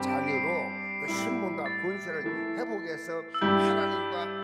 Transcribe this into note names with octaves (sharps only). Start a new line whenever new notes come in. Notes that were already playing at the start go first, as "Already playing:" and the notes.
Already playing: G2 G3 C4 G4
D7
D7
C7
A2 G3 E4 G4
A6
E3 A3 E4
E6
G2 G3 E4 G4 G6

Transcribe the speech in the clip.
자녀로 그 신문과 권세를 회복해서 하나님과